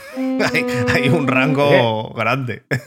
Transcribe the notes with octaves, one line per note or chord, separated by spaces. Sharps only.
C4
B3
C4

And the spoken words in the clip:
hay- hay un rango grande.